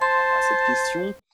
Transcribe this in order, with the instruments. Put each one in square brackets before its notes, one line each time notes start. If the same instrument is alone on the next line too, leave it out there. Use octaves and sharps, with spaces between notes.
[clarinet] C5 [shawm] A5 [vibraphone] C6